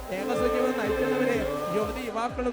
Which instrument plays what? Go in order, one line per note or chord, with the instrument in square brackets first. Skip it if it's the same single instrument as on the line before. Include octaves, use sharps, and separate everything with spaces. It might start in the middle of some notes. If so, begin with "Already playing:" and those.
[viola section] D3 C4 A4 C5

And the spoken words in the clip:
ഏകസ്വജീവൻ നയിക്കുന്നവരെ യുവതി യുവാക്കൾ